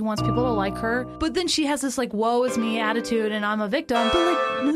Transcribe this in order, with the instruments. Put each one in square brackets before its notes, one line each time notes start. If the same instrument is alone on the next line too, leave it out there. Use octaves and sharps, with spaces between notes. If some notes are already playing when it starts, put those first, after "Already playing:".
[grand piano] B1 D6 F7
[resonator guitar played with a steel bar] G3 [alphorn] D4 [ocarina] B4 [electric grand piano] C5
[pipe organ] A3 A4 E6 [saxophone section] B3 G4 E5 [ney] C5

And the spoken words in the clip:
wants people to like her, but then she has this like woe is me attitude and I'm a victim. But like, no,